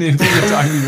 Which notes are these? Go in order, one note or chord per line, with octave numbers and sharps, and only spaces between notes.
F#3
G#3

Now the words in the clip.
den vier Tagen, die